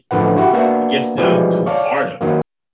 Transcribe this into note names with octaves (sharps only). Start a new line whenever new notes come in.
A1 D3 F3 B4 F#5
E4 F#4 G4 F#5
A#3 B3 D4 F#4 E5
B2 E3 F3 G3 G#3
C#5 D5 F5 A5
D#3 F#3 A#3